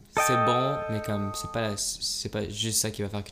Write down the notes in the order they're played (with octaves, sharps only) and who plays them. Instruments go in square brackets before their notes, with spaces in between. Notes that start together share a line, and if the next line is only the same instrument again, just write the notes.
[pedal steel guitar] A4 D#5 G5 A5